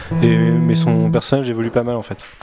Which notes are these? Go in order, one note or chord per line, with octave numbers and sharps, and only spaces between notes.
E3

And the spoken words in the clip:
mais son personnage évolue pas mal en fait.